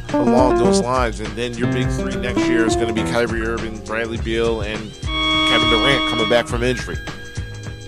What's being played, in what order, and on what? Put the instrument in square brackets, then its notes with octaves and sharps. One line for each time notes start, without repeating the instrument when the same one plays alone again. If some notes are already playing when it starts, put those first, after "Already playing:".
[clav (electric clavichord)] D4
A#3
D4
F4
G3
[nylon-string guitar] C3
G3
E4
F4
E2
[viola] D#4 C#6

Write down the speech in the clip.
along those lines, and then your big three next year is going to be Kyrie Irving, Bradley Beal, and Kevin Durant coming back from injury.